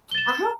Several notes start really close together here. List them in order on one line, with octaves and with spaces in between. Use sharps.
G7 A6 E7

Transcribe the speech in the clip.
Ajá,